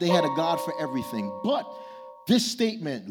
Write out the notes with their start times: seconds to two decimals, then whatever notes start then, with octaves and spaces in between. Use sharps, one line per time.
0.09 C5 D5 A#5 B5 C#6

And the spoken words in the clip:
they had a god for everything but this statement